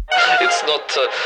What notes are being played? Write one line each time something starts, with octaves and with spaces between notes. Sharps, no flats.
F#5
F5
F#5
F5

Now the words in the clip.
It's not uh,